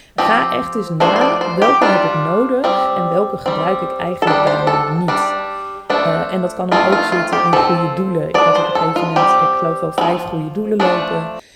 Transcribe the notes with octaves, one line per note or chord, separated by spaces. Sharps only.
F3 C4 G4
F3 A3 D4 C5
C5
D5
C5
G4
G3 D4 F4
G3 C4
G3 C4
A4
G3 D4 G4
C5
A4
G3 D4
F3 A3 D4
F3 A3 C4 F4
F4
F4
G4
F3 C4 A4
F3 D4 D5
C5
A4
F4
G3 C4 G4
C4
F3
F3 A3 D4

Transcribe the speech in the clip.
Ga echt eens na welke heb ik nodig en welke gebruik ik eigenlijk bijna niet. Uh, en dat kan hem ook zitten in goede doelen. Ik had op een gegeven moment, ik geloof wel vijf goede doelen lopen.